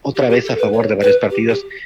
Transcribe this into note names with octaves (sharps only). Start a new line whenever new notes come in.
G4
G4
A4
B4
C#5
B4
G4
G4